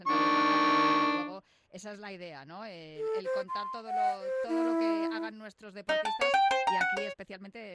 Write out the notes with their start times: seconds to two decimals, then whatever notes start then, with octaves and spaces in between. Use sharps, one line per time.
0.07 D#3 D4 C#6
2.97 A4
3.25 C5
3.49 C6
3.87 F#5
4.20 C5
4.48 E4
5.89 D#4
6.05 A5
6.21 C#5
6.34 G5
6.51 C5
6.67 A#5
6.81 F#5
6.97 C#5